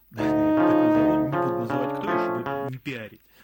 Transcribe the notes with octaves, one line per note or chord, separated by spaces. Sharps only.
D2 D#4
C#3 F3
D2
C#3 F3
C#3 D4
F3 A3 C#4
C#3